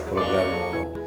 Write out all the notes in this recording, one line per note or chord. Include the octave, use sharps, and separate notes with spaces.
F#2 A#3 D5 D#5 F5 C#6 D6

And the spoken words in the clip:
problemu